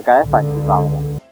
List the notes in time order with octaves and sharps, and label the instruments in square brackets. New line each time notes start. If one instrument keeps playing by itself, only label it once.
[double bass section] C#2 D3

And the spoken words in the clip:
का है? फाइव की पावर है